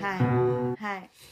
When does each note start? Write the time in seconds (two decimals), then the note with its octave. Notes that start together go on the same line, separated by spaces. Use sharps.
0.20 B2